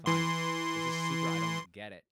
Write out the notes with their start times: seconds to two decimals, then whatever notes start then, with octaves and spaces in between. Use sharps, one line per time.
0.06 E3 C6